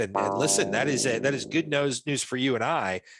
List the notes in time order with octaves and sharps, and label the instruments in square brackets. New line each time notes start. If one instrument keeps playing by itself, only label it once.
[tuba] G#1 [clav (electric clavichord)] G2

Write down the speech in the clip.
And and listen, that is a, that is good news news for you and I,